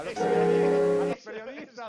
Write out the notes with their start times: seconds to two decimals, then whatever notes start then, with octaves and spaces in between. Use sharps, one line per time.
0.16 G#2 F3 A#4 F#5
0.63 C#4